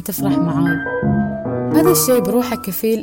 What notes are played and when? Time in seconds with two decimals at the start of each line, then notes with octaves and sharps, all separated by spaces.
0.18 C#3
0.30 D#4
0.49 C#3
0.66 G6
0.86 B4
1.02 C#2
1.26 E5
1.45 B2
1.71 D#3
1.85 D6
2.14 B3
2.41 E6